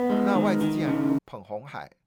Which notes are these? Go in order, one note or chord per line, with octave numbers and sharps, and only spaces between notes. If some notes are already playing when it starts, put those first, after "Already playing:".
Already playing: B3
G#3
D#3
D#3
C#3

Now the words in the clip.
那外资既然捧红海，